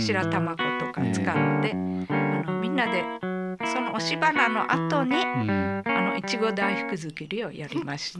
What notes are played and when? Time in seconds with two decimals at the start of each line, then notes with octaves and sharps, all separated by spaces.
0.22 E3
0.59 B3 F#4
0.97 F#2
1.34 D3 G3 A#3 C#4
1.72 F#2
2.10 D3 G3 A#3 C#4
2.48 F#3
2.85 A#3 E4
3.23 F#3
3.60 A#3 E4
3.98 E3
4.36 B3 F#4
4.73 E3
5.11 B3 F#4
5.49 G3
5.86 A#3 C#4
6.24 G3
6.62 A#3 C#4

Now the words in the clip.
白玉粉とか使って、あのみんなでその押し花の後にうん。あのいちご大福作りをやりました。